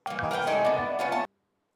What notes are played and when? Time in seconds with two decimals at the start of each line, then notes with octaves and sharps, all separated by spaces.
0.07 E3 A#3
0.31 A#4 B4 F#5 G5
0.47 G#3 A3 D4 D#4
0.65 B3 D4
0.99 B3 C#4 F4
1.12 A3 A5